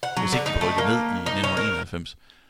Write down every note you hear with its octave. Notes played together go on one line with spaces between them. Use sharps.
F#5
F#3
D3
D#4
A3
A#3
D#4
C#4
A#4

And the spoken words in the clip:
hvis ikke de var rykket ned i 1991,